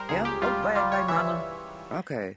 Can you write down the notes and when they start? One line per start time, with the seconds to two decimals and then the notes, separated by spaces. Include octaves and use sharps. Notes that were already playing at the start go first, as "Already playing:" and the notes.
Already playing: G3 A#4 C5
0.09 C#2 G#4
0.25 G4
0.42 G3 F4
0.75 G3 F4
0.92 C#5
1.08 E3 E5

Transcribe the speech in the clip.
ja? Ook bij, bij mannen. Oké.